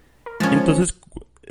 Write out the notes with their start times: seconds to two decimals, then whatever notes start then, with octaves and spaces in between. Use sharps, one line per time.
0.26 A#4
0.40 F3 G#3 C#4 G#6